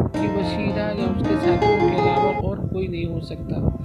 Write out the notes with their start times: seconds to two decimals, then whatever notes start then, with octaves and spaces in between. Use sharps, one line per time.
0.14 F3 D#4
0.42 F2
0.70 F3
0.98 A#3
1.24 D#2 D#4
1.43 F4
1.52 D#3
1.62 G#4
1.79 D#2 F4
1.98 G#4
2.07 D#2
2.17 G#4